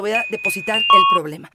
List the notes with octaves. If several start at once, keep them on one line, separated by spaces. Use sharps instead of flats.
D#7
D#7
F7
C#6